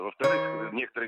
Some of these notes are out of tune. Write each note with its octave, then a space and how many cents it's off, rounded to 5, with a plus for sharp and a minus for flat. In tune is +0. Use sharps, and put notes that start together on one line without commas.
D#3 +45 C#5 -25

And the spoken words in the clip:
во-вторых, некоторые